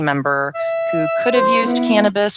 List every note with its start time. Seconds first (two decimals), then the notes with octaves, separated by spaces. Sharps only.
0.55 E5
1.33 C5
1.65 B3 E4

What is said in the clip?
member who could have used cannabis